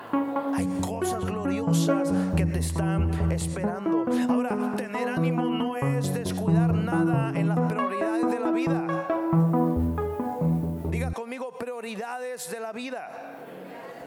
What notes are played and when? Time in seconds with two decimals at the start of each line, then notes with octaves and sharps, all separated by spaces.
0.13 C#4
0.36 C#4
0.58 F#2
0.79 F#2
1.02 F#4
1.23 F#2
1.45 C#4
1.67 E3
1.89 C#4
2.10 F#2
2.33 E2
2.54 E2
2.76 E3
2.98 E2
3.20 E2
3.41 E2
3.64 G#3
3.86 E4
4.07 B3
4.29 B3
4.50 G#3
4.73 G#3
4.94 B3
5.17 E3
5.38 B3
5.60 B3
5.82 C#3
6.04 F#2
6.25 F#2
6.48 E3
6.70 F#2
6.92 E3
7.13 C#3
7.35 E3
7.57 B3
7.79 C#5
8.01 E4
8.23 B3
8.45 E4
8.67 E3
8.89 C#5
9.10 E4
9.33 E3
9.53 B3
9.76 E2
9.98 G#4
10.20 B3
10.41 E2
10.63 E2
10.85 E2